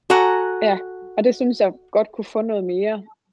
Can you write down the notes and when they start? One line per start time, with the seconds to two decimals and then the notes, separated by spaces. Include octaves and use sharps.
0.10 F#4 A4 F#5 G#5 A#5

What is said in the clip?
ja, og det synes jeg godt kunne få noget mere